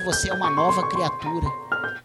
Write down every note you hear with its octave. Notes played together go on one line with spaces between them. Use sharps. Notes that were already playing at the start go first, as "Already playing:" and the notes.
Already playing: G#6
G6
G6
C#6
C6
C6
C#6
C6
C6
A#5
C6
F6
G6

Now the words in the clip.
você é uma nova criatura.